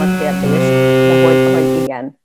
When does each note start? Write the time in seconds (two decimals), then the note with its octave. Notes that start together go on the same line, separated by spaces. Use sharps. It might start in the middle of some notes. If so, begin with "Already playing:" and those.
Already playing: F#3
0.46 C3